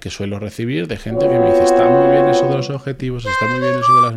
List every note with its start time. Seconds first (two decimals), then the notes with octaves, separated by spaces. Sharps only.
1.11 B3 C4 F4 F#4 C#5
3.25 C5
3.61 C#5
3.81 D6